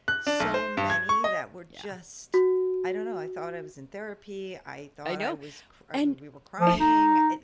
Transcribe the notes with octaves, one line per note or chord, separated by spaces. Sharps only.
F#6
D4
B1
C5
G2
G#6
C#6
D#5
F#4
F3
D#4